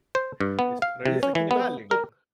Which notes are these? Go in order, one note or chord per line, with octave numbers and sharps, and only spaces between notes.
C5
G2
B3
F5
C3
C#4
E3
B3
A#4